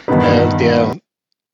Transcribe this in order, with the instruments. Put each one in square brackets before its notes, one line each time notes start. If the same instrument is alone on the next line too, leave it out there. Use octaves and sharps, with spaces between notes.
[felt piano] G2 D#3 B3 D#4 B4